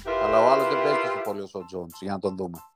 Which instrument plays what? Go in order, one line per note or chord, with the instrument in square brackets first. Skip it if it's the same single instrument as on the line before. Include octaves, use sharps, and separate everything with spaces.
[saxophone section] E4 F4 G4 A#4 B4 E5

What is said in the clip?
Αλλά ο άλλος δεν παίζει τόσο πολύ όσο ο Τζόνς, για να τον δούμε.